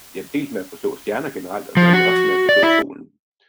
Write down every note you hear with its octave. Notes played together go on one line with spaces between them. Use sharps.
F3
F#4
D5
E4